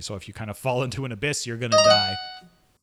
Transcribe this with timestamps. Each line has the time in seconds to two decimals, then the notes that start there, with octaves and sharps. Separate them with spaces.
1.72 D#5
1.78 A#5
1.84 D#5
1.90 F#5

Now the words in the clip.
So, if you kind of fall into an abyss, you're going to die.